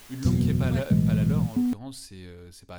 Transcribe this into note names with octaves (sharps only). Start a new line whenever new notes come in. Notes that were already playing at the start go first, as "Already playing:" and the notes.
F#1 E2 B2 F#3
B1 A2 E3 G#3
B3